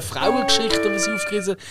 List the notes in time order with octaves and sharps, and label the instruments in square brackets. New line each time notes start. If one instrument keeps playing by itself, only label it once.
[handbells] C#4 G5 [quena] C#5
[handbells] A4 C#6 G6
[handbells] E4 [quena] D5
[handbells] F6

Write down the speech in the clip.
Frauengeschichte, die sie aufgerissen.